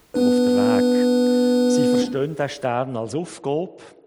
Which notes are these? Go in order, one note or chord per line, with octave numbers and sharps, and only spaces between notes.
B3 D4 B4